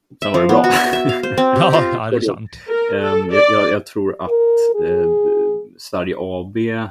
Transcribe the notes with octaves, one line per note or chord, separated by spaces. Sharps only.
E5
F3
B3
F#4
E5
E5
F5
C5
C4
G4
F4
A#4
A4
D5
A#4
G#4